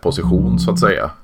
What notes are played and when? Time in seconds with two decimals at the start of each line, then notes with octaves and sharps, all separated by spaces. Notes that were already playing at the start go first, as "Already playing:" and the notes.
0.09 C#3
0.23 C#2 F3
0.38 C#3 F#3
0.53 C#3 F3